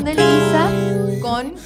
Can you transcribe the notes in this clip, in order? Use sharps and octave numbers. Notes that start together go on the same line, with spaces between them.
C3 G3 E4 F4 G#4